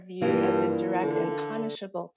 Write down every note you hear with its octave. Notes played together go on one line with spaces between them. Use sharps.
G2 E3 A#3 F4
D3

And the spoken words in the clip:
viewed as a direct and punishable